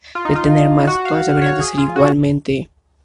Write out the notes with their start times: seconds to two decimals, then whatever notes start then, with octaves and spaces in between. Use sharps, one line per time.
0.15 F4
0.25 D#4
0.36 F4
0.87 F#4
1.05 F5
1.42 C#5
1.60 G#4
1.78 F4
1.96 F#4